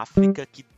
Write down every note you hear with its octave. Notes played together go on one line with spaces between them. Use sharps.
G3